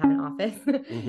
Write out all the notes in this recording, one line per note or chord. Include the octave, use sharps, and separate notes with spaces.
C#4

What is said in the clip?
have an office mm-hmm.